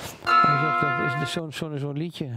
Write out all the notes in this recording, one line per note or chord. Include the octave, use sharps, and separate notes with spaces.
B3 F4 E6 F6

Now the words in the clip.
Hij zegt, dat is zo'n zo'n zo'n liedje.